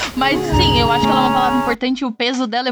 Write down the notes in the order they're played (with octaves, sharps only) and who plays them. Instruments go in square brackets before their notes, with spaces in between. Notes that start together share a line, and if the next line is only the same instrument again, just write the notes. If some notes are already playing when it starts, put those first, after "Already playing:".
[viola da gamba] A#2 D3 G#4
[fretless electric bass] C2 F#2 [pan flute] A#5
[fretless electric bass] A3 B3 [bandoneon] C#4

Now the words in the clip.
Mas sim, eu acho que ela é uma palavra importante e o peso dela é